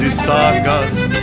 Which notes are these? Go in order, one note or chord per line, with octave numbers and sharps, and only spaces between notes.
A5
B4
F5